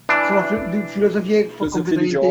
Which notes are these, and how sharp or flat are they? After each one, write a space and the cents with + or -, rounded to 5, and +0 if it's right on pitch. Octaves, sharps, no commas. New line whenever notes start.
E3 +0 D4 +0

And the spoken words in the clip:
Sono fi- di- filosofie di completamente gioco.